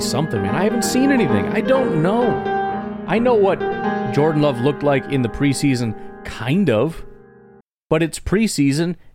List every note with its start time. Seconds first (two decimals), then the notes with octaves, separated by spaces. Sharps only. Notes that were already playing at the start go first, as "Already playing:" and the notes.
Already playing: A#1 A#2 G3 G#3 A#3 G#4
0.36 F2 C3 G3 A#3 G4
0.47 G#3 G#4
0.70 G4
0.82 G1 G2 D#3 A#3 F4
0.94 G4
1.05 G#3 G#4
1.17 A#3 A#4
1.28 F2 C3 F3 G#3 A#3 G#4
1.65 C5
1.75 C2 C3 F3 G#3 A#3 A#4
2.21 D2 D3 G#3 G4
2.45 G4
2.69 A#1 A#2 F3 G#3
3.15 C2 A#2 G#3
3.60 C2 C3 F3 A#3 G4
3.72 G4
3.84 G#3 G#4